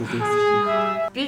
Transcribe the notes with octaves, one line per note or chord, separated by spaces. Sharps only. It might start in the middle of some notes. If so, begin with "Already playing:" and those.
G#4
E5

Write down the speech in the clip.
үлээсэн шүү. Яа би